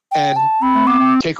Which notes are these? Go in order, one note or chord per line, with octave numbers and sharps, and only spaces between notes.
G5
A5
C4 B5
A3
B3 D6
C4